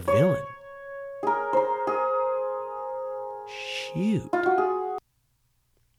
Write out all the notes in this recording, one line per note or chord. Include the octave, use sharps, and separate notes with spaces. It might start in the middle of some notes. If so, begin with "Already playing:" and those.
C#5
G#4 A#4
A#4 C5
G#4
F4
F#4
G#4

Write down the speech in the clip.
villain shoot.